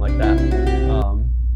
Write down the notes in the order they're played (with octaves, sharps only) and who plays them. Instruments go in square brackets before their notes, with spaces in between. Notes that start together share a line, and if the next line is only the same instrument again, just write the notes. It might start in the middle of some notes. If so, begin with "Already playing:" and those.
Already playing: [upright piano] C3
[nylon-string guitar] D4
[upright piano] C3 [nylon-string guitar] E4
[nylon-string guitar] E4
[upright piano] C3 [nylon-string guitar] F#4
[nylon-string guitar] G4
[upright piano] C3